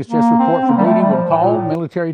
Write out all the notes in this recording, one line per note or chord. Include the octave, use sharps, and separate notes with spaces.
A#3
C4
C4
A#3
G3
A3
G3
F3
A2
A#2
A2